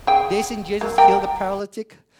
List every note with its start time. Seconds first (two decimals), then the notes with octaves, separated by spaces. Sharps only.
0.07 G#4 G5
0.81 F#3 A#3
0.98 G3 A#4 G5